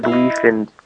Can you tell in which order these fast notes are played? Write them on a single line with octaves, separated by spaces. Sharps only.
E4 F5 D#5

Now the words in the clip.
belief in